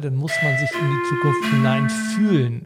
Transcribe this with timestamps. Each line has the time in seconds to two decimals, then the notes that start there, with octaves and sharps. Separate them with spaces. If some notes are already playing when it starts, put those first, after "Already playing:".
0.28 E5
0.72 F4
1.42 A3